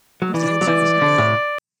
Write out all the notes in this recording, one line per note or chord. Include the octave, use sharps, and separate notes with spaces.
F#3
E3 D5
F#3
E3
D3
A2